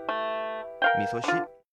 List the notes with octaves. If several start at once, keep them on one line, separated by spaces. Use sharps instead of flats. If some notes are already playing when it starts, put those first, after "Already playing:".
A3
A#4 F5 G5
D3 F4